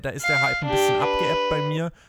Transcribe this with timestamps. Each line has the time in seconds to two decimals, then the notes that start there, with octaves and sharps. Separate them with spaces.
0.22 F5
0.65 D4 G4
1.02 B4